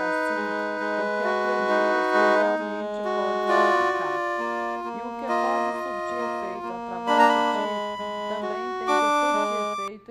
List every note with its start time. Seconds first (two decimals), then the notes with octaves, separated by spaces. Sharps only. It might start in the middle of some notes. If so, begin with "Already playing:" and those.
Already playing: D#4 B4
0.35 G#3
0.80 G#3
1.24 F#4
1.69 D#4
2.14 G#3
2.59 G#3
3.05 F#4
3.48 F4 D5
3.93 F4
4.39 A#3
4.84 A#3
5.28 F4 D#5
5.74 F4
6.19 A#3
6.63 A#3
7.07 D4 B5
7.19 A#5
7.29 B5
7.53 G#3
7.98 G#3
8.43 F#4
8.88 D4 D6
9.33 G#3